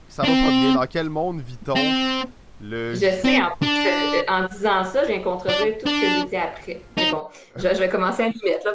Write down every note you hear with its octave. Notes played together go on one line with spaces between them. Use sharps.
D4
C4
C4
C4
D4
D4
D4
D#4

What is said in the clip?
Ça va pas bien. Dans quel monde vit-on? Le... Je sais, en, euh, en, disant ça, je viens contredire tout ce que j'ai dit après. Mais bon, je, vais commencer à m'y mettre, là.